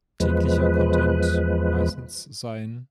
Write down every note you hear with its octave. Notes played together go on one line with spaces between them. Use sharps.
E2 F3 G#3 B4